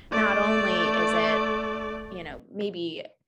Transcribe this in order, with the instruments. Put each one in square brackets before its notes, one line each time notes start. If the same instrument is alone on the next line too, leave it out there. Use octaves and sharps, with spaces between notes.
[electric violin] A3 D5